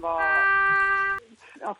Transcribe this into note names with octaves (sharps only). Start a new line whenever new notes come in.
G4